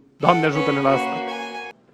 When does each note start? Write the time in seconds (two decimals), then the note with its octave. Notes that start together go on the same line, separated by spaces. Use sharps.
0.22 A4 F#5
0.52 C#4 B4
0.88 A#3 F#4
1.29 G#5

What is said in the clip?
Doamne ajută-ne la asta.